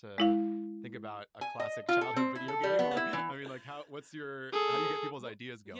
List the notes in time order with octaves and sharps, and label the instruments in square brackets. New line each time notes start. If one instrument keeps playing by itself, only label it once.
[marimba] G#3 E4 F5
[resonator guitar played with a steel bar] G#5
D#5
F4
A4
C4
E4
A4
G3
B3
E4
E3
[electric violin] G#4 A4